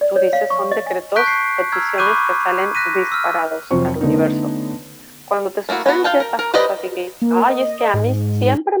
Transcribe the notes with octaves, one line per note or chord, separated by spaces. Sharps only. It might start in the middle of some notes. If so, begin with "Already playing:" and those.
D5
C#5
F5
C#6
D#5
G#5
A5 C#6 F#6 G6 B6 D7
C7
A#5 E6 F6 G#6
B5 C#6 D6 F#6 G6 D#7
F#6 A#6 B6 D#7
E6 F6
F2 C3 F#3 C5 C#6
D3 A3 B3 C#4 D#4
A3 A#3 E4 F#4
B3 F#4
F4 F5 G5 A5
A#4
A#4
G4 B4 C5 D5 D#5
A#3
D#5
G#2